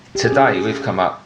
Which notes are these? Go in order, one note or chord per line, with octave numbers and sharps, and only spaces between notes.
G4
G#4
C#4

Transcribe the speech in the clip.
today we've come up.